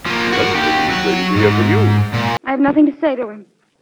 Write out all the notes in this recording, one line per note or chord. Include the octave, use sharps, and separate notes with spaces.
F3 A#3
F#4 A#4
D#2 G4
F#3 F#4
G#2
A#2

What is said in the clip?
Well, maybe he's waiting to hear from you. I have nothing to say to him.